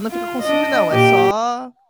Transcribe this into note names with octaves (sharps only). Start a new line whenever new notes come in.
F4
D4 D#5
A#2 G4